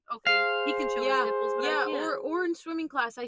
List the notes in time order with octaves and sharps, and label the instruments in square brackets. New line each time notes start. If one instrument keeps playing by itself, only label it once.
[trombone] G#4 [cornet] C5 [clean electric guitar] F5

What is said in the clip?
Okay, he can show Yeah, his nipples, but yeah, or or in swimming class, I